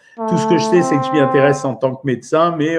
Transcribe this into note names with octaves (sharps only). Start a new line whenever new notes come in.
A3
C4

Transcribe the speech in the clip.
tout ce que je sais, c'est que je m'y intéresse en tant que médecin, mais